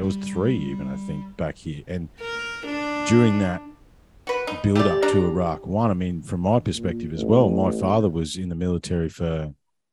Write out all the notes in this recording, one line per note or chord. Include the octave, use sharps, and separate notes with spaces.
G3
A#4
D4
F#4 B4
D#4
E2 A3 G4 D5
D4 D5 A#5
A#2
A1